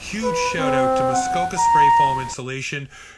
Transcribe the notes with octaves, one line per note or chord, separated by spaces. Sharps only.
B4
C4
F#5
A#5